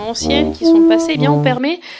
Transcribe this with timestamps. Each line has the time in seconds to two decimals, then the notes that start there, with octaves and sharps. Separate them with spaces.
0.22 D#2
0.63 E4
1.16 D3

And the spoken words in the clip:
anciennes, qui sont passées, eh bien on permet